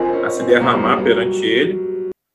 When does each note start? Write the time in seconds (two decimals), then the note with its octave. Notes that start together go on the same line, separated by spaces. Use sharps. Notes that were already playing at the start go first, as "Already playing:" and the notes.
Already playing: C4 F4 A#4 D#5 G#5
0.13 C#4
0.37 C4
0.49 B3
0.61 A#3
0.73 G3
0.85 G3
0.97 F#3